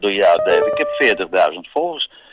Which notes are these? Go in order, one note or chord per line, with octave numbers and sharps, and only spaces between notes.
D#5
A4
D5
D5